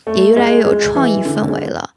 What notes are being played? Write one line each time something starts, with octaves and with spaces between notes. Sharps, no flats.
A3
G#3
G#3
E3
D3
G#3